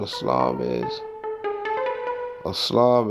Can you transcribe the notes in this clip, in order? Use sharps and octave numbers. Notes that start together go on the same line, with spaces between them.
B4
A#4
A4
A4
G#4
A4
C5
B4
B4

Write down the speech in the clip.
a slob is? A slob